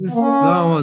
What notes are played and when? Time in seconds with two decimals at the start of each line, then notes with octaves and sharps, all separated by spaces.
0.09 B3
0.14 A#3
0.20 C#4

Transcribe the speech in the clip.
ist, sagen